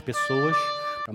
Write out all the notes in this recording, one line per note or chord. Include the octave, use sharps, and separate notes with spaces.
D5
D5